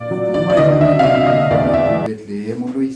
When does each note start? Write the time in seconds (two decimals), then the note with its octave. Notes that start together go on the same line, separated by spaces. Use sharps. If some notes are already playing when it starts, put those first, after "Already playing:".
Already playing: A#2 D5
0.11 F#3
0.34 D5
0.50 D5
0.57 D2 D#5
0.81 E5
0.99 F5
1.03 C3 E5
1.27 D#5
1.50 E2 D5
1.74 E5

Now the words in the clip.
Nu mai rămâne în pământul Betleemului